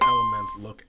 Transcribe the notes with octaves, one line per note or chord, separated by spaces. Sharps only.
C6